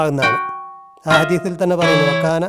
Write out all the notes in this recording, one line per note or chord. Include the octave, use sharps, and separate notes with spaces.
F#4 G5
F4 D#5 E5
E3 E4 C#5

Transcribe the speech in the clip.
എന്നാണ്. ആ ഹദീസിൽ തന്നെ പറയുന്നു വക്കാന